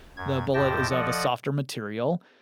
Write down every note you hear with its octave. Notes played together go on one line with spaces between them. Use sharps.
F#2 G#6
F2 A2 G4 G5 A5 A#6
F3 A4 D5 D#5 F#5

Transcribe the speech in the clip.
The bullet is of a softer material,